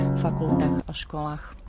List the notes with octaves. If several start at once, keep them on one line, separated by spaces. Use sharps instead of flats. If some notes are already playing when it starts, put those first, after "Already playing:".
Already playing: C#2 C#3 F#3 C#4
F2 C#3 F3